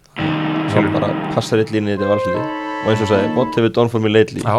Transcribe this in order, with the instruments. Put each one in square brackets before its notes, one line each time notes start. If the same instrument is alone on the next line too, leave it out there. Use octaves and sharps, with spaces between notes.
[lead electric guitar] C2 D#3
[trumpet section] C5
[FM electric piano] D#4 [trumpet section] A4 C#5 B5
[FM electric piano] A#3 D#4 F4